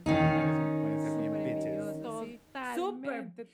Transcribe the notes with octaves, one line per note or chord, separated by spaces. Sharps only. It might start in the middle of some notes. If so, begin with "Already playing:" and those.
D#3 C#4 D#4